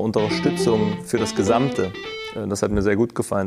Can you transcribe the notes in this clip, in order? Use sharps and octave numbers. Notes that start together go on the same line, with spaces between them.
E3
F3 E4
F4
G4
A4
A4
A3 A4
G4
B3 B4
G4
G4
A4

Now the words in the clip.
Unterstützung für das Gesamte. Äh, das hat mir sehr gut gefallen.